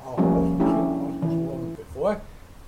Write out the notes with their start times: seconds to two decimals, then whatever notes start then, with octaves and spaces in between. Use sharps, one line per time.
0.18 F3 G3 A3 A#3 C#4
0.60 A3 C#4 D4 E4 G4
1.22 E3